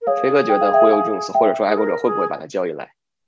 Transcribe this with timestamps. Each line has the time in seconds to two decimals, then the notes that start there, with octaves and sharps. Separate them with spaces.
0.01 A#4
0.07 G#4 C#5 F5
0.49 G5
0.61 F5
0.73 E5 G5
0.92 F5 G#5
1.35 E5 G5
1.67 G#4
1.77 A#4
2.05 G#4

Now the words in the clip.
飞哥觉得 Julio Jones 或者说爱国者会不会把他交易来？